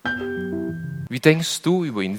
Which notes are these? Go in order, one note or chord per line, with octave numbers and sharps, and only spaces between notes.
B3 G6
G4
F#3
E4
E3
C#3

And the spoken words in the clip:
Wie denkst du über ihn?